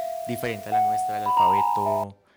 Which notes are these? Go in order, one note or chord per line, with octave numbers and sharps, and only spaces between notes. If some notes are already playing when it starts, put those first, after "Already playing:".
Already playing: E5 F5
F#5
B5
A#5
A5
G#5
E5